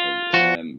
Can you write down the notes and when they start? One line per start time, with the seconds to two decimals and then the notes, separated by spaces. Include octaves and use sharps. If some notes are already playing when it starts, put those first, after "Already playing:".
Already playing: F4
0.33 F3 F#4